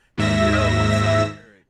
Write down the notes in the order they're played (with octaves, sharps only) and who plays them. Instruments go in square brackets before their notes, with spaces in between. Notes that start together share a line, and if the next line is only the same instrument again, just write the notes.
[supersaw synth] D#2 G#2 E5 E6 A#6